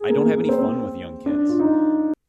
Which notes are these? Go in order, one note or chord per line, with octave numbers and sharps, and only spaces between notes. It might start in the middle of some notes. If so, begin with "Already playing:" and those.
Already playing: G#4
A#3
A#3
A#3
C4
C4
D4
F4
D#4